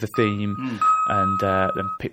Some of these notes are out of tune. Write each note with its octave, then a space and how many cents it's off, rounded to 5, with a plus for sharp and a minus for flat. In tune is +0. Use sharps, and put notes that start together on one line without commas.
D#6 +5
D#6 +40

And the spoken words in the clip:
the theme, and uh, then pick